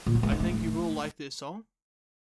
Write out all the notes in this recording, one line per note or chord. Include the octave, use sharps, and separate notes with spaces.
A#2
F#3
G#3
D#4
A3